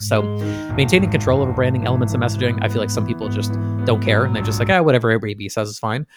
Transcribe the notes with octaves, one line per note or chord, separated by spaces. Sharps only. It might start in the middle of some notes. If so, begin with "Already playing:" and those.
Already playing: G#2
G#3
D#3
G#1 A#2
G#1 G#2
G#1 F#2
G#1 G#2
E3
E3
B3
B3
E3
G#2 B3
E3
B3
F#3
A#1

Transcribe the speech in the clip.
So maintaining control over branding elements and messaging, I feel like some people just don't care and they're just like, ah, whatever Airbnb says is fine.